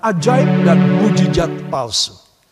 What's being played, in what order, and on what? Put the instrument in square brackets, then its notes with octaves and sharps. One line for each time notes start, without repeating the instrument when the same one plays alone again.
[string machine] D3 F#3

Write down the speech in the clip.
ajaib dan mujizat palsu.